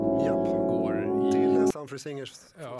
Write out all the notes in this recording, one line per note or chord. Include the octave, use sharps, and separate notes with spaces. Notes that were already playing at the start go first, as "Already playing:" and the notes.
Already playing: A1 G#2 F#3 C#4 E4
A2 G#3 C#4 F#4